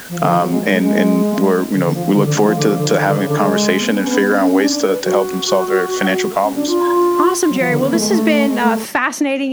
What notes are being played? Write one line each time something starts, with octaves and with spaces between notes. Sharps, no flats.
F3
D3
F3
F#3
G#3
G#3
G#3
D3
D3
F3
D3
D3
G#3
F3
D3
F3
D3
F3
D3
D3
C#3
D3
G#3
B3
C#4
B3
C#4
B3
C#4
C#4
C#4
D4
D4
B4
F#4
C#4
D4
F4
F#3
F3
D3
B3
A3
G#3
A3
G#3
A3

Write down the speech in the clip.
Um, and and we're you know we look forward to, to having a conversation and figuring out ways to, to help them solve their financial problems. Awesome, Jerry. Well, this has been uh, fascinating.